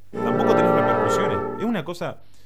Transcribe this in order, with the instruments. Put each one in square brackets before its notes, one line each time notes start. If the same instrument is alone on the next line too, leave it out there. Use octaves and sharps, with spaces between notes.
[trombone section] A#1 G3 [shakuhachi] A4